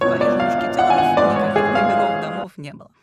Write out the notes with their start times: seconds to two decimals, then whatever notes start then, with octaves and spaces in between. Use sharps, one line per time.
0.01 C#2 B2 C#5
0.21 D5
0.40 F5
0.59 F5
0.79 F#5
0.90 G#5
0.98 F#5
1.17 A1 G#2 D5
1.36 C#5
1.56 G#4
1.75 F5